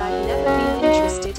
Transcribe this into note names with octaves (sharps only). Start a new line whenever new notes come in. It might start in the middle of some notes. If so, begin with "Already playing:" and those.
Already playing: F#3
F#2
C#3
F#2 C#4
F#3
F#3 D#4
F#3